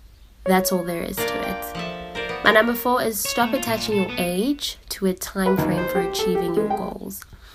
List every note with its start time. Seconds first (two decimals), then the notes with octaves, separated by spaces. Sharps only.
0.46 C#5
1.17 A#3 D4 F4 D5
1.43 G5
1.75 F3 A4 E5
2.15 A#4 C5 D5
2.29 B3
2.45 A#4 C#5
3.25 C#5
3.42 A3
3.55 F4
3.68 A#2
3.92 A4
4.09 B3
5.46 B4
5.58 D#2
5.78 C5
5.95 G4
6.19 A4
6.35 G4
6.57 G#3
6.70 G5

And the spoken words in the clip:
That's all there is to it. My number four is stop attaching your age to a time frame for achieving your goals.